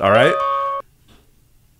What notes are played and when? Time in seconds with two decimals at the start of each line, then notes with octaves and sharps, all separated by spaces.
0.06 D#5
0.15 C#5
0.23 D#6
0.32 C#5
0.40 C#6